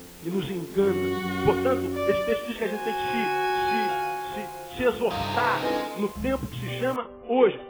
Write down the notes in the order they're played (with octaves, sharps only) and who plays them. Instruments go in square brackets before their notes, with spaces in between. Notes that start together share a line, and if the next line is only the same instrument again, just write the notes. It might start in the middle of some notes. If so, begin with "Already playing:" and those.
[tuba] F#2 [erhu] F#4
[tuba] F#2
[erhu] D5
[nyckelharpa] F#4 G#5
[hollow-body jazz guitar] G2 [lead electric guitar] C3 D#4 [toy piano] F5
[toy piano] G#4 [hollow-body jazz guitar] B4 F#5 A5
[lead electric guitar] G#3 D#5 [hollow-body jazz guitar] C4 A4 [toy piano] D4 E4 B4
[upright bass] C#2 D#3
B2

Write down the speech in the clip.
e nos engana. Portanto, esse texto diz que a gente tem que se, se, se, se exortar no tempo que se chama hoje.